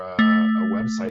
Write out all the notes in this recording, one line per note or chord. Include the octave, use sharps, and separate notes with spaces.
A3